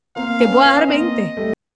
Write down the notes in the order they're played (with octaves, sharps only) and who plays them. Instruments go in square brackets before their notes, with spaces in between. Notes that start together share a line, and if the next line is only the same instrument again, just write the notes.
[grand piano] A#3 C4 [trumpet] F5
[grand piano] B3 C#4
B3 C#4
[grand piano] A#3 C4 [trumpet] D#5
[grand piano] G3 A3